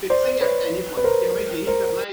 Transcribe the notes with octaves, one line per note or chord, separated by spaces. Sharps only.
C5 D5
B4 C#5
B4
A#4 C5
A#4 C5